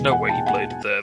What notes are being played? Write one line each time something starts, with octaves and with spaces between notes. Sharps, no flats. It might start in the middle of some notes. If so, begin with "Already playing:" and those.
Already playing: E2 B2 G#3 G#5
F#5 G#5
G5 A5
F#5 G#5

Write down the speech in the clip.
no way he bladed there.